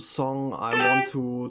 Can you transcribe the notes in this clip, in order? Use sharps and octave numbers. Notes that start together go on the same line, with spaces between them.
A4
G4